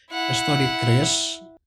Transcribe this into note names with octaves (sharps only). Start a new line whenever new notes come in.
E4 F#5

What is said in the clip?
A história cresce